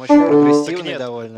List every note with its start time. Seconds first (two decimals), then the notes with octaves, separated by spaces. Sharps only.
0.10 D4
0.20 E3
0.30 D3